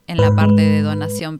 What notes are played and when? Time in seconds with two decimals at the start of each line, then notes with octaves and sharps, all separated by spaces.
0.18 G#2 B4
0.41 G#3